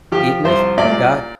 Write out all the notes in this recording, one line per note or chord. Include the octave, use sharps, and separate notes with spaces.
F3 G4
C2 C5
A#2 D5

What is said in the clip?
Geht nicht. Ja. Ja.